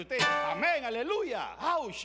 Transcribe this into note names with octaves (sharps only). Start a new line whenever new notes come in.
D5 F#5 G5 A5 B5 C6